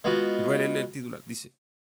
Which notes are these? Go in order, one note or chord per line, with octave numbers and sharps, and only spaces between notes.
G#3 B3 F4 F#4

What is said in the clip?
Voy a leerle el titular. Dice: